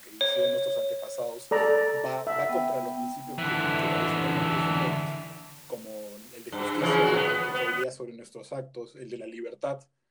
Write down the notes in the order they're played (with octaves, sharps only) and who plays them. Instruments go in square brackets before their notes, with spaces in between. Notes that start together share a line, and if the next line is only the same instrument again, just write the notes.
[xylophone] C#5
[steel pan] A4 D5 A#5
[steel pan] E5 [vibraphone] F#5
[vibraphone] B3 G5
[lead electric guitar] D3 E3
[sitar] G2
C#3 E3 F3
A#2 F#4
B3
B3